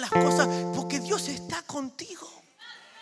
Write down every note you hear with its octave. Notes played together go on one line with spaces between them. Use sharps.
F3 A4